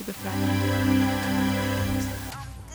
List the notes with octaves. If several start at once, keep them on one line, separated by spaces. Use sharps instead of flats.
G2 C4 D4 G5 B5 G#6